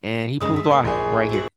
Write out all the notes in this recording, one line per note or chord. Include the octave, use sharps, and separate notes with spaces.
G#2 C#3 G#3 D#6
C3 E5
A#3
A#1 G#4 D5
C4 F#4